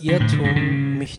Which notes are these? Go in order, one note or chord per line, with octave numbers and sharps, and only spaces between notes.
D3
A2
D3
G2
C#3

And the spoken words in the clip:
Irrtum mich